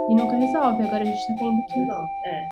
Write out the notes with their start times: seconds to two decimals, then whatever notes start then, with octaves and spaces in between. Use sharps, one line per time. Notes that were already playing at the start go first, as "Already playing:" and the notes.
Already playing: D#4 F#4 C5 E5 A5
0.18 F#5
0.40 G5
0.62 F#5
0.83 G5
1.04 F#5
1.37 G5
1.69 G5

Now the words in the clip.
E nunca resolve. Agora a gente está tendo que é.